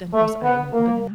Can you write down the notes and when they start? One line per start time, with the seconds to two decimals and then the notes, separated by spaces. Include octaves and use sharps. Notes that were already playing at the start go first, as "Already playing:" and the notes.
0.13 A3
0.43 B3
0.73 A#3